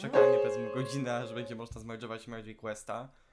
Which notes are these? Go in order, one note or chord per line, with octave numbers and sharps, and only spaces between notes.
G#4 C5 C#5